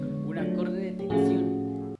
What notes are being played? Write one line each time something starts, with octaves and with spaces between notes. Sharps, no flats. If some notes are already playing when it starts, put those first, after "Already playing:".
Already playing: D3 F3 G#3 B3 D4 C#5
F#3 A3 D4 F4
G4
A2 F3 A3 C#4 F4 F#4 G#4